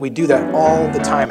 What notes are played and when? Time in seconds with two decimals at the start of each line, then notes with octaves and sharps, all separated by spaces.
0.19 D4
0.30 F#2 E3 G3 E4
0.42 B3
0.48 C#4
0.64 E2 D3 A3 B3
0.99 D2 D3 A3 C#4 E4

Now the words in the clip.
We do that all the time.